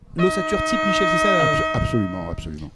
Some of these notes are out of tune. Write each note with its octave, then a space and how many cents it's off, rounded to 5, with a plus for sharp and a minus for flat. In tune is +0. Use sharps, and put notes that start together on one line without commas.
D#4 +0 D#5 +35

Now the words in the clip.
l'ossature type, Michel, c'est ça la- Abs- absolument, absolument.